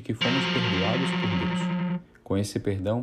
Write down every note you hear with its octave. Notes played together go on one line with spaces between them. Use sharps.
F3 F#3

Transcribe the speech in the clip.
que fomos perdoados por Deus. Com esse perdão,